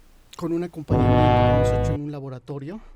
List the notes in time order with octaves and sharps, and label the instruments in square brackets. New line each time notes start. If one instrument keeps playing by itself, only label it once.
[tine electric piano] G#1 [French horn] B2